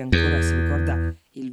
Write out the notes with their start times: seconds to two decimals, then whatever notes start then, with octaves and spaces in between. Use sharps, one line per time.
0.12 E2